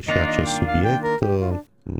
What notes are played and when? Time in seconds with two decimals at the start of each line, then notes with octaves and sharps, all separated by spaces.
0.08 D#3 A#3 D4 F4 D#5
0.27 D#5
0.45 G5
0.66 F5
0.84 G5
1.02 A#4
1.21 G4
1.41 F4
1.51 D4